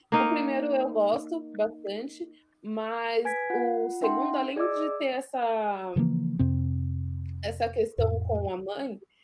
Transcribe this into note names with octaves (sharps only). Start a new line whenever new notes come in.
A#3 D#4 F5
B4 G#5 G#6 B6
F4 F#5
C#4 D#4 E5 F#5 G5 C6
G#4 D5 D#5 D6 E6
C#3 E3 F3 A#3
F2 C3 C4
F2 A2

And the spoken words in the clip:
O primeiro eu gosto bastante, mas o segundo, além de ter essa essa questão com a mãe,